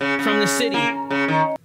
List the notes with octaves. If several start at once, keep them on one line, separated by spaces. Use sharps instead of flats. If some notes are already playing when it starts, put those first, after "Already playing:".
C#3
C#3
A#3
C#3
D#3